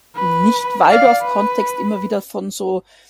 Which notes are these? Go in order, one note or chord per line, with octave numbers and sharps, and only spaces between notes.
B4
D5 F5
B4